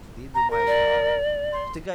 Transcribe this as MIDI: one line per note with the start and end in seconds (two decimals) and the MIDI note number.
0.34 0.50 82
0.50 1.17 70
0.67 1.62 74
1.53 1.73 84